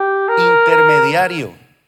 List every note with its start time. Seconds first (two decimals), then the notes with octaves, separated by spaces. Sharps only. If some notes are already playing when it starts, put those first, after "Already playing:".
Already playing: G4
0.28 A#4
0.70 A#4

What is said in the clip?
intermediario,